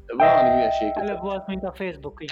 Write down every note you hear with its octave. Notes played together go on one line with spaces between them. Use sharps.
D#5 E5 G5